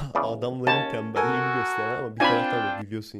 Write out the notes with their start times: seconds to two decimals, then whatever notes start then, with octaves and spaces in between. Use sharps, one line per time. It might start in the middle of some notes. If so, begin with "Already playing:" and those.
0.15 E2 C#3 D5
0.67 D#2 C#4 A5
1.16 F#4 A4 A#4 G#5
2.20 C4 D4 F4 G5 G#5 B5